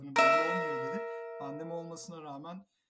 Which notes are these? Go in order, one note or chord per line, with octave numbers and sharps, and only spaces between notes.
A#4 E5